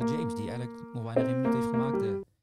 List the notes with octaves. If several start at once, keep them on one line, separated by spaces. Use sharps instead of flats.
A#3
C4
A#3
A#3
G3